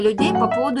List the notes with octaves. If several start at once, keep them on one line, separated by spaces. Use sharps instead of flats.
A1 A2 F#3 A3 G#5
F#5
E5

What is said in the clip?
людей по поводу